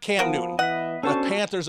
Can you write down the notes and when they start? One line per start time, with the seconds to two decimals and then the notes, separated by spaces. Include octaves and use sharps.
0.19 F3 B3 F#4 A#4
0.59 E3 D#5 E5 F#5
1.03 C#4 D4 F#4 A4 C5 A5